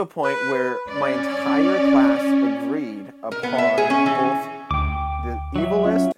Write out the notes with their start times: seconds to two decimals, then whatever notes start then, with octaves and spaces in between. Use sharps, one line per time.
0.24 B4
0.89 C#4 D5
3.32 A#4
3.43 B3
3.58 E5
3.78 G#4
3.90 C#4
4.06 E3
4.71 D2 G5 D6
5.56 F#3 E5
5.85 C#4 F4